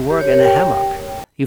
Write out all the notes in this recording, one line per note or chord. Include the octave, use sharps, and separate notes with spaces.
G4
C#5
A#4
G5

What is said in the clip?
work in a hammock. You